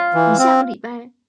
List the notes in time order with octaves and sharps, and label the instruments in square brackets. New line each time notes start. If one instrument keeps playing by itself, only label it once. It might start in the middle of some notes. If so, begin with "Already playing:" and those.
Already playing: [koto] F4
[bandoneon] E3
C4